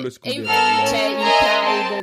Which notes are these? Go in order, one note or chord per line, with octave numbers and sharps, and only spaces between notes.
B3 A4 A#4 E6 F6
C#4
A#4 D#5 E5 G#5 A#5 C6
C4 A5